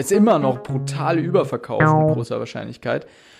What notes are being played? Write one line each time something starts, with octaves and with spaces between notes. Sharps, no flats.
G#3
F#3
G#3
G#3
C#3
B2 D#3
B2